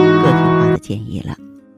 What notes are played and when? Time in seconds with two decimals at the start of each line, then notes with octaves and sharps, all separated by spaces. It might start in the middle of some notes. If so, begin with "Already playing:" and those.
Already playing: G#2 E3 D#4 F#4
0.25 E3